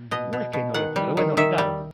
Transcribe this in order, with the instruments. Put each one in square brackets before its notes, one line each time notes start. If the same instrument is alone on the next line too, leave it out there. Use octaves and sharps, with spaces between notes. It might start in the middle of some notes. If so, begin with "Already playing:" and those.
[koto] B2 D#5
B2
B2
D#3 F#5
G3
D#3
D#3 E5
G3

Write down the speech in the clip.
No es que no lo explicó. No lo comunicaron.